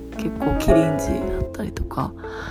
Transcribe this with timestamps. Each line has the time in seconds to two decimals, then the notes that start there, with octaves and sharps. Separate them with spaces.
0.16 A3
0.42 C#4
0.55 D#4
0.68 C#4 G#4 C5 E5
1.21 F#3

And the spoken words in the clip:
結構キリンジだったりとか。